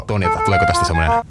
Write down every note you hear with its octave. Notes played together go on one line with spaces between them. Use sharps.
A4
A4
F5
F4
G#5
A#3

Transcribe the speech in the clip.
Tonilta, tuleeko tästä semmoinen